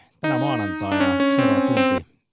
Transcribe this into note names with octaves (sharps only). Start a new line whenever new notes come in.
D#4
D4
C#4
C#4
C4
C4